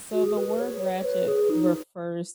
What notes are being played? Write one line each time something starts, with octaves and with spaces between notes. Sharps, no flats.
F#4
G#4
B4
C#5
C#5
B4
G#4
D#4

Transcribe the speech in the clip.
so the word ratchet refers